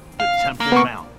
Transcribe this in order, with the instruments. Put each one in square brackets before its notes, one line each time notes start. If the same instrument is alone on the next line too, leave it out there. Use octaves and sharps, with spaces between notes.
[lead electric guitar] F5
A#3
[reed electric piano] B3 C#6